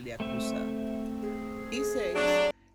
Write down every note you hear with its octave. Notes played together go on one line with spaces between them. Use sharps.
A3 C4 E5
G#4
F#3 D4